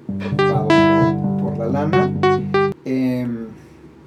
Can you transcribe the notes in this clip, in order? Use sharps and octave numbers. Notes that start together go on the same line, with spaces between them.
G2
D3
G4
D3
E4
G2
D3
G2
G2
G2
D3 F#4
G2
F#4
G2
G4